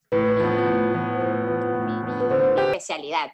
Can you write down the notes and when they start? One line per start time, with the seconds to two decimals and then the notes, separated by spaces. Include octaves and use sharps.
0.12 A2 B4
0.40 F3 B3
0.66 A2
0.94 F3 B3
1.15 C5
1.21 A2 B4
1.48 F3 B3
1.75 A2
2.03 F3 B3
2.20 B4
2.30 D3 C5
2.58 G4